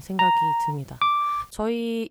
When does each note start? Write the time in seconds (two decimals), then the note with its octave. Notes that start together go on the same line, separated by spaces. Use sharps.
0.19 A#5
1.02 D6